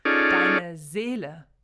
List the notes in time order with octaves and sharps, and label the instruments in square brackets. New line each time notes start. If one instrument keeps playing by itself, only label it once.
[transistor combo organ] C#4 D#4 F4 G#4 A4 D5